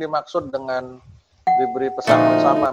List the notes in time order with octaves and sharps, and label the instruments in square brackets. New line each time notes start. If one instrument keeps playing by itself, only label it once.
[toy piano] F#5
[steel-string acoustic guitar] A#2 D3 F3 [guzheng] A3 F#4 F5 [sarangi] D#4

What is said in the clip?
dimaksud dengan diberi pesangon sama,